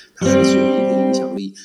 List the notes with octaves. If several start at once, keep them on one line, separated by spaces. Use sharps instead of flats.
G3 C4